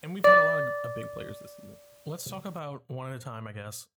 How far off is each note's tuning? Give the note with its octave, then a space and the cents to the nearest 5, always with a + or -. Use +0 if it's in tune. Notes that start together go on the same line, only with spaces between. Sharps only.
D5 -15